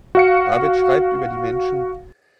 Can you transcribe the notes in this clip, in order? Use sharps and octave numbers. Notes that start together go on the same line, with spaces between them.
F#4 F5 C#7